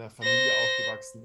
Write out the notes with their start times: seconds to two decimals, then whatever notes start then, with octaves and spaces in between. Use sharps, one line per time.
0.23 C5 A#6